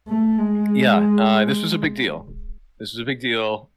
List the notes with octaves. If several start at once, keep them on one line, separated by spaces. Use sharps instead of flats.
A3
G#3